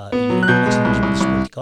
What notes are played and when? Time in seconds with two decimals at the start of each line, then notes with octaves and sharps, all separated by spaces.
0.12 B3
0.30 F#3
0.43 F#6
0.48 B2 G6
0.66 G#3
0.85 C2
1.03 C2
1.21 C2